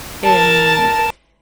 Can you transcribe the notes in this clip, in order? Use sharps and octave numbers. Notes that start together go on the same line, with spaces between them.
A#4 A5